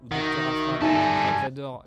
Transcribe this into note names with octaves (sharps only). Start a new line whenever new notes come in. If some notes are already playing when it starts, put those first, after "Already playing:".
D#3 F#4 D#5 E5 F#5
G3 D#4 A4 E5 G#5 A5